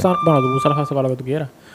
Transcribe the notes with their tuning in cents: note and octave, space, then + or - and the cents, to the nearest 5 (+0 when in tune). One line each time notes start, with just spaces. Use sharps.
D6 +15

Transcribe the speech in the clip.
FAFSA, bueno, tú usas la FAFSA para lo que tú quieras.